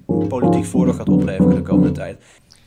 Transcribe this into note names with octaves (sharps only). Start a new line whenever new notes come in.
G#2 F3 A#3 C#4
G#2 F3 A#3 C#4
F2 D3 F#3 B3
F2 D3 F#3 B3
F2 D3 F#3 B3
F2 D3 F#3 B3